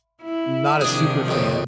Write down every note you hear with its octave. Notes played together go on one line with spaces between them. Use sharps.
E4
C3 D#3 F3 D4 G#4
F2 C#3